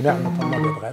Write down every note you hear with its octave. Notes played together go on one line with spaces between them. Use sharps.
F3
F3
D#3 C#6
A#5
D#3
C#6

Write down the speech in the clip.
نعمة الله بيتغير.